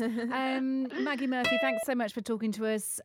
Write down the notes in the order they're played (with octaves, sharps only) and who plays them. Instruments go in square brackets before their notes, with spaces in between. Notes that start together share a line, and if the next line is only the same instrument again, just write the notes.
[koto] E5